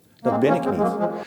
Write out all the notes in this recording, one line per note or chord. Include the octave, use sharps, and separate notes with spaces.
A#3
G#3 C4
A#3 C#4
G#3 C4
G#3
F#3 A#3
F3 G#3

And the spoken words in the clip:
Dat ben ik niet.